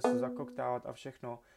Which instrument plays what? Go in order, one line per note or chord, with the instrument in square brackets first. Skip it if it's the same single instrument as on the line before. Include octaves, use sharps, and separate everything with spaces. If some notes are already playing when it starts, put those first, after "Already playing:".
[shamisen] B3